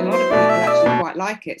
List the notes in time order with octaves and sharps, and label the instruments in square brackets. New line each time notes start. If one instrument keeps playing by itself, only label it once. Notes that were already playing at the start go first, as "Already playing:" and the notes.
Already playing: [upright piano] F#3 B3 E4
[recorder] C5
[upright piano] B2 A3 E4 [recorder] D5
[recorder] E5
D5
[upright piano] B2